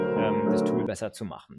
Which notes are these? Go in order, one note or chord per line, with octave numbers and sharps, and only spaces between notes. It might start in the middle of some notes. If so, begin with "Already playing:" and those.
Already playing: D2 D3 F#3 A3 A#4 C5
D2
D3 F#3 A3